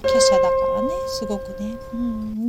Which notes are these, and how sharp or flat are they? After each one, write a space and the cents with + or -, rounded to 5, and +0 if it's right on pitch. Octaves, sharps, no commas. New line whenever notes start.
C5 +20